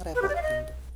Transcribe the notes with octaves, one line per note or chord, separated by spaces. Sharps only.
B4
G4
D5
F5
D#5